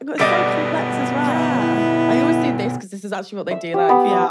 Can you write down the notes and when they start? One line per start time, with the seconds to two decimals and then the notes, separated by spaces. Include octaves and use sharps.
0.20 B2 G3 A3 B3 D5 D#5
1.60 E4
3.51 E5
3.74 G4
3.89 B3